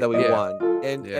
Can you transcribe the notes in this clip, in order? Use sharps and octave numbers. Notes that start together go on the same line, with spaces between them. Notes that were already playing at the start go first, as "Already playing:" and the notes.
D#5
F4 A4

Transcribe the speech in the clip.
that we Yeah. won, and Yeah.